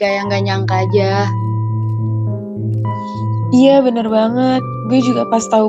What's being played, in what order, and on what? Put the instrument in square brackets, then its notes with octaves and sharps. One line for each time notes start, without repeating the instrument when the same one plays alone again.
[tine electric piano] C6
B5
A2 A#5
A2
B5
F#3
A#5
A2 B5
A2
A2
A2
G#3
A2
G#3 B5
A2
E3
G3
G3
B2
B2 D6
G3
D6
G3